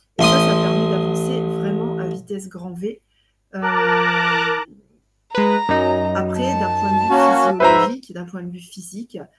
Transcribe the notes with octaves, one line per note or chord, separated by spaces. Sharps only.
A1 C6 D#6
A#4 A5 A#5 D6 F#6
G#3 B4 A#5
F#2 F#3 D#4
A5
A#3 C#4 F#4
G#2 B4 C5 E5 A#5